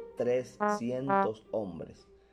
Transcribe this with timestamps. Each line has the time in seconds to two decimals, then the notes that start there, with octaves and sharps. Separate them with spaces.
0.60 G#3
1.08 G3